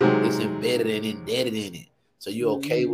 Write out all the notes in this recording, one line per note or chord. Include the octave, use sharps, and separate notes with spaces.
C3 D#3 F#3 G#3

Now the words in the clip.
it's embedded and indebted in it. So you're okay mm-hmm.